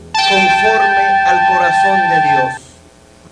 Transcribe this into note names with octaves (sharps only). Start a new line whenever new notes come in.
G5 A5